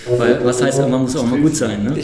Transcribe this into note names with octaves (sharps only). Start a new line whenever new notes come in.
B2
B2
B2
B2
C#3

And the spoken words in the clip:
Weil was heißt, irgendwann muss auch mal gut sein, ne?